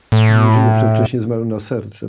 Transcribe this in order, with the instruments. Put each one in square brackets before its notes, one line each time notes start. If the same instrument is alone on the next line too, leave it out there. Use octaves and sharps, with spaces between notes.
[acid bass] A2